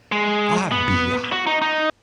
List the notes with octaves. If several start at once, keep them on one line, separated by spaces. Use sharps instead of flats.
G#3
B3
F#4
D#4
D#4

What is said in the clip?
Abija.